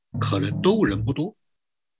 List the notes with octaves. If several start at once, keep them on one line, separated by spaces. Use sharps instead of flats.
G#2 D3 D#3 A#3
E3 G3 C4 D4
C2 A2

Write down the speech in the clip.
可能都人不多。